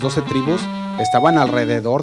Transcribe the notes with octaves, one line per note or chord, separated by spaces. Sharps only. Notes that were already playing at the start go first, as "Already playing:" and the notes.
C#3
C4
A2
G3
F#5
D4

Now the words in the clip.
doce tribus estaban alrededor